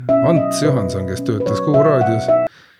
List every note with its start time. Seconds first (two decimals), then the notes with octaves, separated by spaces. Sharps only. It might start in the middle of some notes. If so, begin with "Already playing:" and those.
Already playing: B2
0.09 C#4 E5
0.36 F#3 D#5
0.65 B2 B4
0.92 B2
1.19 C#4
1.40 B4
1.46 F#3 C#5
1.74 B2 E5
2.01 B2 F#5
2.28 D#4 E5